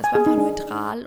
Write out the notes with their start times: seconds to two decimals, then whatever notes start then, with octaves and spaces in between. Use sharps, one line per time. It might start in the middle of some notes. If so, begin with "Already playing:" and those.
0.04 G#5
0.15 G#4
0.26 D#4
0.38 D4